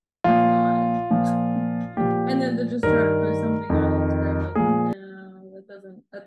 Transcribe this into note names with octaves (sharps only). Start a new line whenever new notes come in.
A#2 F3 F4
A#2 F3
A#2 F3 G4
G2 D#3 A#4
F2 D#3
A#2 F3 G#4